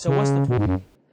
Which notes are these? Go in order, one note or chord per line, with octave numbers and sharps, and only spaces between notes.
C#3
B2
G#2
F#2